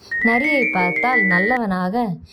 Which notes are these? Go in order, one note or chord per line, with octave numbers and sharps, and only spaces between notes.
A#6
B6
C7
D#4 C#7
D7
G4 A#4 D5 C#7
C7
D#4 B6
A#6